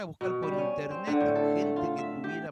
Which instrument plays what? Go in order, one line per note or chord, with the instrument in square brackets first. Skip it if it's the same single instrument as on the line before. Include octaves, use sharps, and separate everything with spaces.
[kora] B2
G3
C#4
C4
D3
A2
A4
A3
F4
E5
G4